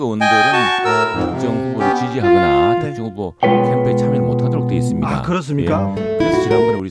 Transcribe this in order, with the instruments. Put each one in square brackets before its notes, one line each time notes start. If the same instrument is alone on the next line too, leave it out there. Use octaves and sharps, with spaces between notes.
[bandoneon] D#5 G5 G#5
F#4 A5 C#6
A2 A#4 E6
F2 G#2
C3
B3 C#4 G4
[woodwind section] F4
[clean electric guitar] B2 G#3 F4 B4 C#5 G5
[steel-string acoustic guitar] G2
A3
E4
F#4
A#4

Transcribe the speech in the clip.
의원들은 특정 후보를 지지하거나 네. 특정 후보 캠프에 참여를 못하도록 되어 있습니다. 아 그렇습니까? 예. 그래서 지난번에 우리